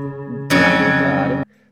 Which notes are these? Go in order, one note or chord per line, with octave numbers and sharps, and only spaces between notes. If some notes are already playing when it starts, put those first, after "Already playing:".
Already playing: C#3
F2 C#3 F#3 C#4